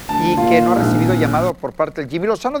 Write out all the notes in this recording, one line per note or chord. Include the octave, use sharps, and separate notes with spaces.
D2 A5
A#2 F4
A#1 G#2
G#1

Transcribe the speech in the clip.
y que no ha recibido llamado por parte del Jimmy Lozano.